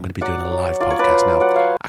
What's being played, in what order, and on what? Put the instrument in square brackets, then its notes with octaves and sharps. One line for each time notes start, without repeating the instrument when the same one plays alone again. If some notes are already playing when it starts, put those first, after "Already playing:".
[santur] F#3 D5 F#5
F#3
F4 D5
C#5
B4 D5
F4
F#3 D5 F#5
C#5 F5